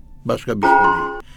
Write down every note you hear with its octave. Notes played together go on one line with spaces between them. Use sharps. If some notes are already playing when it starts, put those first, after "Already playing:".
C#4 F4 G#4 C5 A#5
C6